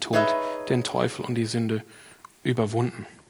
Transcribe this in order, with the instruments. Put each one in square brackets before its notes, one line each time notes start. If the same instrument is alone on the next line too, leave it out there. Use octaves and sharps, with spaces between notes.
[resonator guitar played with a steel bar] D#4 G#4 B4 C#5 D#5 E5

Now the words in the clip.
Tod, den Teufel und die Sünde überwunden.